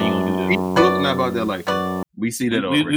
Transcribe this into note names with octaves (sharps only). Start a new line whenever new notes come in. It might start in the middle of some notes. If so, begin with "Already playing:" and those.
Already playing: F#2 C3 E3 B3 D4
B3 F#4 B4 D5
F#2 B3 F#4 B4 D5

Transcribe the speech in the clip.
He gonna do that, D Book not about that like though. We see that we, already.